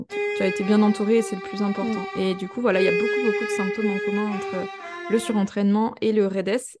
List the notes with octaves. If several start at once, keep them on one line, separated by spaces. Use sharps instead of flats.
G#4
G4
G4
G#4
G#4
G4
F4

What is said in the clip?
tu as été bien entouré et c'est le plus important. Mm. Et du coup, voilà, il y a beaucoup, beaucoup de symptômes en commun entre le surentraînement et le REDS.